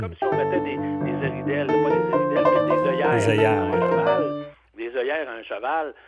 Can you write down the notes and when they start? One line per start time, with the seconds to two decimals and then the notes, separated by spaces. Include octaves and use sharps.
0.22 G4
0.31 G1 A4
0.55 D3
0.77 G2
1.01 G1
1.23 G1
1.45 D3
1.68 D#2 A4
1.90 F3 A#4
2.13 D3 C5
2.36 D#2 D5
2.45 C5
2.55 D#2 D5
2.70 C5
2.82 F3
3.04 A1 A#4
3.27 D3
3.38 A4
3.50 G2
3.72 F3 A#4
3.82 C5
3.91 A1 A#4
4.07 D5
4.18 D3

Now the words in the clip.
comme si on mettait des, des éridelles, pas des éridelles, mais des œillères, Des œillères, à un cheval. Des œillères à un cheval.